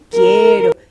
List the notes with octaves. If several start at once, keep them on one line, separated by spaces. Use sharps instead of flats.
A#4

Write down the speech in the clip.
quiero.